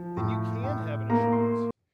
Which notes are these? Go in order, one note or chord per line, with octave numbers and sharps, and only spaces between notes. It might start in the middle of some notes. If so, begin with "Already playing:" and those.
Already playing: F3
A2
A2
A#3 A#5
C6